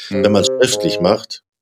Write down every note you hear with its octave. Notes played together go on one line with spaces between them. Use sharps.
C3
G#2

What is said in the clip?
Mhm. Wenn man es schriftlich macht,